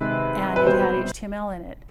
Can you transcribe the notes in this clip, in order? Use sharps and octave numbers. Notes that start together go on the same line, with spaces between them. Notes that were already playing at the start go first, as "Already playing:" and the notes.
Already playing: C3 D#3 G#3 B4
B4
B2 G3 B3 C5